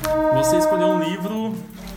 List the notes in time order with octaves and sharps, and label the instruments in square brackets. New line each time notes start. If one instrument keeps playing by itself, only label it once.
[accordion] D#4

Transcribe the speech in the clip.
você escolheu um livro.